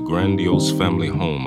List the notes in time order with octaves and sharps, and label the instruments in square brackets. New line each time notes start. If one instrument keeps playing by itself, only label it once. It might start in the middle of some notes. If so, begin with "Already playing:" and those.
Already playing: [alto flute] D#4
[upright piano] G2
D#3 G3 C4
G2
D#3